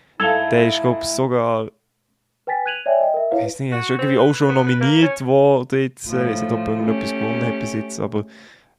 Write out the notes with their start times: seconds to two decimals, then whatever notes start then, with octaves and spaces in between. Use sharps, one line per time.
0.20 G#2 E4 A4 F5 G#6 F7 G7
2.47 B4 G5 G#5 A6 B6
2.66 F#6 G#6 D#7 F7 F#7
2.86 C#5 D5 E5 G5 G#5
3.01 D#5 G5
3.14 A#4 E5
3.31 E4 B4 C#5 F5
3.72 F#4
3.98 C4
4.19 B4
4.50 B3
4.67 B4
4.81 A#3
5.02 C#4
6.07 A2 F3
6.83 A3 C#4 G4